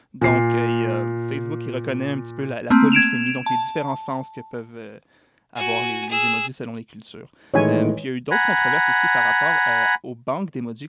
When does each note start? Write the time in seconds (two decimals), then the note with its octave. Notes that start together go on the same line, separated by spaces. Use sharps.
0.21 A#2 C7
2.70 A3 A#3 C4
2.92 G#6 D7 E7 F7
3.46 A5
5.55 F#4 G#5
6.09 G#4 E6
7.54 A2 D#3 E3 G#3 C#5 G#5
8.31 F#5 G#5 A#5 B5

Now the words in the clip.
Donc, il y Facebook reconnaît un petit peu la, polysémie, donc les différents sens que peuvent avoir les, les emojis selon les cultures. Euh, puis il y a eu d'autres controverses aussi par rapport euh, aux banques d'emojis